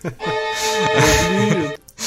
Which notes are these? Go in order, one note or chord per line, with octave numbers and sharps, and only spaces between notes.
A4 D#5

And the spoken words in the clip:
Ну, блин.